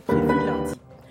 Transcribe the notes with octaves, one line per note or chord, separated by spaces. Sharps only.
D#2 D3 G3 A#3 B4 B5
B4 B5